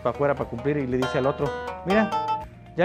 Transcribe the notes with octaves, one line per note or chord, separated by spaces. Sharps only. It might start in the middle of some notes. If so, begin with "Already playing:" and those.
Already playing: G#3
B3
C3
G#3
E3
B2 F4
B2
B3
F#3
D#3 G4
D#3 A4
A4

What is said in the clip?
para afuera para cumplir y le dice al otro, mira, ya